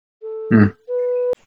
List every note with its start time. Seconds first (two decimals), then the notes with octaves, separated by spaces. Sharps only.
0.22 A4
0.88 B4